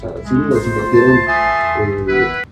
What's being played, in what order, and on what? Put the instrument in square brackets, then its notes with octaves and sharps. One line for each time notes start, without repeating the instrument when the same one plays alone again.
[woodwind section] G#3
A3 F4 C5
[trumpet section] A5
[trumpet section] A3 A5 C6 [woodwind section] E5 G#5 D#6
[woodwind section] D#3 B3 E4 [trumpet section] B4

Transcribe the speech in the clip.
sea, sí nos impartieron eh,